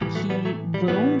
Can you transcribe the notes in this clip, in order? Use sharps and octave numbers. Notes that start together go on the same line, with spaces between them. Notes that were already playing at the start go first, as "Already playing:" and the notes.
A2 E3 G3
F#3 A3
G3 B3
F#3 A3
G3
A2 E3 G3 B3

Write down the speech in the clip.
que vão